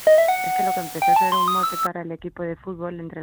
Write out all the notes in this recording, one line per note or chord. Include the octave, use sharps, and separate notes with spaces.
D#5
E5
F#5
G5
A5
C6
D#6
E6